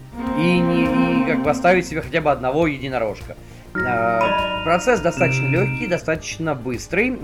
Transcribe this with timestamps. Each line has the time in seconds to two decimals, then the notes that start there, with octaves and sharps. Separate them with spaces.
0.14 A#3 C4
3.75 F#3 D#4 F6 A#6
4.21 D5 D#5 B5 D#7 F7
5.17 C3 D7 E7